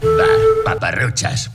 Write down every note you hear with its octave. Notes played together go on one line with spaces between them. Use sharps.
A4